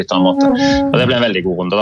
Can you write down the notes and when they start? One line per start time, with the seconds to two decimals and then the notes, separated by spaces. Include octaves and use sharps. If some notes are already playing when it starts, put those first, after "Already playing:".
0.12 C#4
0.35 C#4
0.49 B3
0.57 C#4